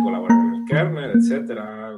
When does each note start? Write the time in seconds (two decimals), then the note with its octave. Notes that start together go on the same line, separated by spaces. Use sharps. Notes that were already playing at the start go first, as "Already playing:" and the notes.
Already playing: A#3 G#5
0.29 A#3 A#5
0.72 D#3
1.14 A#3